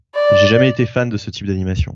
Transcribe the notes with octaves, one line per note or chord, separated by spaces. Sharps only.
D5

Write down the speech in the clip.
j'ai jamais été fan de ce type d'animation.